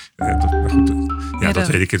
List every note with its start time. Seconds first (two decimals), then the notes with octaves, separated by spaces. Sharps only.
0.21 D2
0.40 G5
0.52 G4
0.72 C#4
1.10 E6
1.34 B3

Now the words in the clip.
eh, dat, maar goed, dat- ja, Ja, dat weet ik.